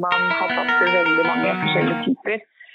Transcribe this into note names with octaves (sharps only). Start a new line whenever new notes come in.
A#4
E4
B3
A#4
A#4
A#4
B3
F#3
D#3
A#3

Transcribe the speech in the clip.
man har plass til veldig mange forskjellige typer.